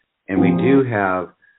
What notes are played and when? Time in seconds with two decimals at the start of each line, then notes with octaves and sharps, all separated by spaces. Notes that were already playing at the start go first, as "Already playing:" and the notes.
0.36 C2 A#2 F3 C4